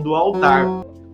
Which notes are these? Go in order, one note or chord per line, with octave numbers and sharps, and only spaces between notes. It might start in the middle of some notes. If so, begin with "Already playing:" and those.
F#3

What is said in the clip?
do altar,